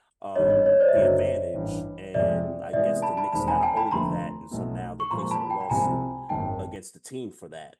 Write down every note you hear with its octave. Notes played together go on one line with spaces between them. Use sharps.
G#1 G2 D#3 G3 C#5 D#5
C#5 D#5
C#5
C5 D5
E5
F#1 F#2 D3 F#3 C#5 D#5
A1 G2 E3
F2 C3 F3 G#3 D5 E5
C3 E3 G#3 B3 E4 D5 E5
A5 B5
A5 B5
E1 D#2 D#3 G#3 C4 A5 B5
G#5 A#5
G5 A5
A5 B5
F1 D#2 D3 F3 A3 A#5 C6
B1 B2 F#3 A3
C#6
A#2 F3 G#3 A#5 C6
A5 B5
G5 A5
B5
C2 C3 F3 G#3 C4 G#5 A#5
G#1 F#2 D#3 G5 A5